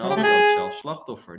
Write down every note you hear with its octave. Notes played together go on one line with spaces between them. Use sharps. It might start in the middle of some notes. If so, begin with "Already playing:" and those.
F#3
G4
A3
G#4